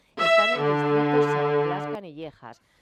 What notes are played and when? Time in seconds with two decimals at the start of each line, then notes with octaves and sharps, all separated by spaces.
0.20 E5
0.61 D3